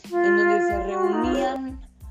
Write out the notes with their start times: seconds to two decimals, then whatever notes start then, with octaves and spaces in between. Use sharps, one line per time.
0.10 F4
0.87 F#4
1.03 F4
1.12 D#4
1.23 F4
1.33 C#5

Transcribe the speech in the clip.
en donde se reunían